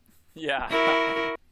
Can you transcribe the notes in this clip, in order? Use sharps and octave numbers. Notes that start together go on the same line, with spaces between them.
E4 F#4 A#4